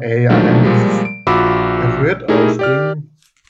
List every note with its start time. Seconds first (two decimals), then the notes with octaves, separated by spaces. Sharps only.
0.30 D#3 F3 F#3 G#3 A3 D4
0.63 A#2 F3 G3 G#3
1.05 D7
1.27 A#1 F4 F#4 B5 D6 E6
2.28 A3 D#4 E4 G4 G#4 A#4
2.59 G4 D5 F6